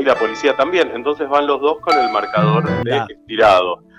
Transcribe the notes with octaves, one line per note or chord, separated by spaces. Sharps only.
E5 A5 D6
F#5 E6
D#3 F3
F#1 B4 F#5